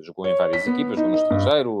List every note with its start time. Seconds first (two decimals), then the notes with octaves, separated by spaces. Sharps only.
0.24 C#5
0.53 B6
0.66 B3
0.97 D#4
1.14 D#5
1.30 G2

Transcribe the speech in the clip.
jogou em várias equipas, jogou no estrangeiro,